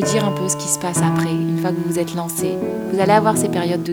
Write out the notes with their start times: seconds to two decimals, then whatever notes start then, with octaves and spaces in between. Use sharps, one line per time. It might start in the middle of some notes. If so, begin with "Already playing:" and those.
0.02 D3
0.96 E3
2.38 F#3
2.62 A3
2.85 F#3
3.01 E3
3.16 A3
3.33 B2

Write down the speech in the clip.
dire un peu ce qui se passe après, une fois que vous vous êtes lancé, vous allez avoir ces périodes de